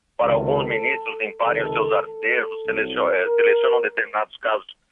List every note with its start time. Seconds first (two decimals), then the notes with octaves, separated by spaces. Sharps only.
0.22 C#2 C3 D#3 F#3 A4
1.44 C#2 C3 D#3 A4
2.04 A4
2.64 C2 C3 F#3
3.25 A#4